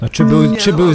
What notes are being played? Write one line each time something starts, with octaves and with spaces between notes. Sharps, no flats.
A3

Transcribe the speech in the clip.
No, czy był, Nie, czy no, był no.